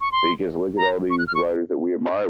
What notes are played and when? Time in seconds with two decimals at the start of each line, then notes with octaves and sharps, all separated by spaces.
0.01 C#6
0.12 C6
0.77 A#5
1.10 C#6
1.19 F#6
1.27 F6
1.35 C#6